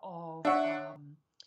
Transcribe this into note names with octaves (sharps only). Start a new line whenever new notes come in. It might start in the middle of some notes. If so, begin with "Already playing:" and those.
D4 C#5 E5 F#5